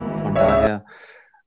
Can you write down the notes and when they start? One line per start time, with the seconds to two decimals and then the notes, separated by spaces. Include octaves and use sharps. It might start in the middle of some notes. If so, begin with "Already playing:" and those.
Already playing: G#1 G#2 E3 A#3
0.35 C#2 C#3 C#5 E5
0.48 E5